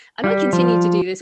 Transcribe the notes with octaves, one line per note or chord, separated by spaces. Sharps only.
G3
F3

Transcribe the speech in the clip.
And I continue to do this.